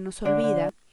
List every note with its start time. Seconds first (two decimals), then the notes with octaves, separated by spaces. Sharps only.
0.25 D3 D4 D5
0.43 D3